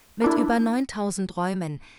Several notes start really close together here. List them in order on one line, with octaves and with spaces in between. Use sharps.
A#3 D4 E4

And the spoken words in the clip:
mit über 9000 Räumen,